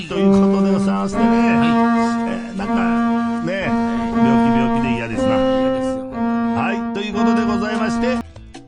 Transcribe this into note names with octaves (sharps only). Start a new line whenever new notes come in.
G3
A#3
A#3
A#3
A#3
C4
A#3
A#3
A#3